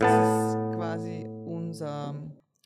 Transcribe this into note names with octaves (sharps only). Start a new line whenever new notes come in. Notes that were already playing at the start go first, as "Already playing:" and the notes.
A2 B3 A5